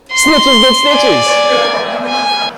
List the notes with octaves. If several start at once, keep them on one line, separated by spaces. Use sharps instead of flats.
C6
D5 G#5
G#5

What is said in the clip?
snitches get stitches.